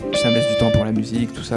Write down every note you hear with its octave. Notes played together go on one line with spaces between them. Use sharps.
D5